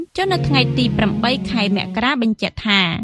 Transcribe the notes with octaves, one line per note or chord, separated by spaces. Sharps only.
D#2 C#3 F3 A#3
G#3
F#3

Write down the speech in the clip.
ចុះនៅថ្ងៃទី 8ខែមករាបញ្ជាក់ថា